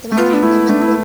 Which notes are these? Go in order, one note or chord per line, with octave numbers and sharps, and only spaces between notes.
A3
B3 F4
D4
A3 E4
A3 D4
E4